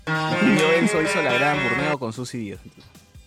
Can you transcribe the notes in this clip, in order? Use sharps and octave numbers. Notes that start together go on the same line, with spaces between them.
D#3
F3
F#3
G#3
G3
G3
F#3
F3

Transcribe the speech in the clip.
El crío Enzo hizo la gran burneo con sus Díaz.